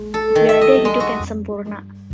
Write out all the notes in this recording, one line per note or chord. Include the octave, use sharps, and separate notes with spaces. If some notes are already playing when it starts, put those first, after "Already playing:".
A4
D#3
E5
D#5
G#3
F#4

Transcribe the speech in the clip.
gak ada hidup yang sempurna